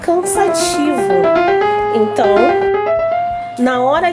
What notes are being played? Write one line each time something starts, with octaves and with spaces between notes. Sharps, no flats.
G4
F4
E4
F4
F4
F4
G4
G4
E4
F4
G4
G#4
G4
F4
G4
G4
G#4
E5
E5
F5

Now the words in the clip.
cansativo. Então, na hora